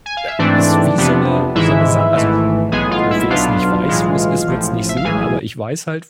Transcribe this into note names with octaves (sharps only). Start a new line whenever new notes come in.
G#5
F5
E5
G#2 E3 A3 C4 D4 D5
F2 C3 F3 B3 D4
G#1 G#2 E3 G#3 E4 E5
G#1 G#2 E3 A3
B1 A2 G#3 B3 G#4 G#5
F4 F5
E4 E5
B1 B2 B3 D4 F4 F5
B1 A2 E3 G#3
A1 A2 F3
E5
F5
B1 A2 E3 G#4 G#5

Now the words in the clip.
ist wie so eine, so eine Sand. Also wer es nicht weiß, wo es ist, wird es nicht sehen, aber ich weiß halt,